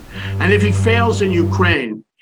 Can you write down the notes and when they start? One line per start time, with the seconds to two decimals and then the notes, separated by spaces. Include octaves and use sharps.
0.13 G2